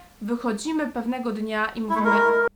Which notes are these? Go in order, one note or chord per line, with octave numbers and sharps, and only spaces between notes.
E4
A3
G#3
A#4